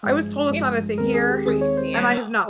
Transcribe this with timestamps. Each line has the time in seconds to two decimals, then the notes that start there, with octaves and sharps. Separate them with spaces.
0.03 G#1 G2 F3 G#3
0.50 G#1 G2 F3 G#3
0.98 D#2 D#3 G#3 C4 A#4
1.14 G#4
1.30 G4
1.46 D#2 D#3 G#3 C4 G#4
1.61 C#5
1.77 C5
1.94 D#3 G3 A#3 C#5